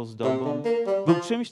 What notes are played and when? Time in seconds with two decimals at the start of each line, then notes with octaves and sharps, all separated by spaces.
0.24 C3
0.45 D3
0.65 A#3
0.86 G3
1.07 F3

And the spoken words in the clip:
ozdobą? Był czymś,